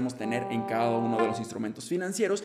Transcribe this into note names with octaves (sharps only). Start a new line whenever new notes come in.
G3
F4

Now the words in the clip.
tener en cada uno de los instrumentos financieros.